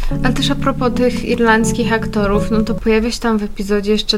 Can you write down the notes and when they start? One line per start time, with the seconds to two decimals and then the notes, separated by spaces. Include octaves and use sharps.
0.11 D2 D3 F#3 A3 C#4
0.86 G2 F#3 A3 B3
1.60 E2 C#3 F#3 A3 A4
2.34 F#2 E3 G3 C#5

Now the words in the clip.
Ale też a propos tych irlandzkich aktorów, no to pojawia się tam w epizodzie jeszcze